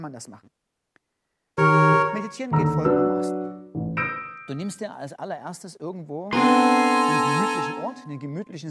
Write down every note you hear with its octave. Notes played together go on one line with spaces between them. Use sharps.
D#3 G4 A#4 C#5
D#2 D3 A#5 E6
F#3 D4 B4 E6
A1
D#6 E6 G6 A#6 D7 E7
B3 C4 D4 A4 G#5 A#5 C6